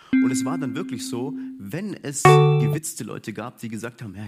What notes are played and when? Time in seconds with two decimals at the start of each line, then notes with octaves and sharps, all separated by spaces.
0.13 C4
2.25 D3 F#4 A4